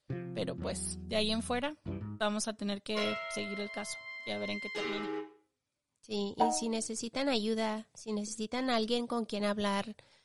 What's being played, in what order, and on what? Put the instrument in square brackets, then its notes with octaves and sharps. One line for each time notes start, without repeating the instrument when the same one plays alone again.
[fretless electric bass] C3 F3
E2 F#3
C2 F#2 E3 G3
G#2
[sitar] A#4 C#5 E5 [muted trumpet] C6
[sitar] D#2 G4 G#4
[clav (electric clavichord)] D#4 F#5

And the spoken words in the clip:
Pero pues de ahí en fuera vamos a tener que seguir el caso y a ver en qué termina. sí. Y si necesitan ayuda, si necesitan alguien con quien hablar,